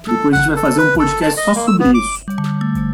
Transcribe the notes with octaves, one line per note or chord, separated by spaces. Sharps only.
A4
F#5
A4
B4
A4
A5
D#5
A#3
E6
B3
D6